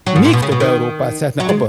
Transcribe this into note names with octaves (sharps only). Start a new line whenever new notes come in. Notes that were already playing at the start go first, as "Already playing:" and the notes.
F#3
G#2
A#2
B2
C#3
B2
D#3
F#3
G#3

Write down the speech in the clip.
még több Európát szeretne abban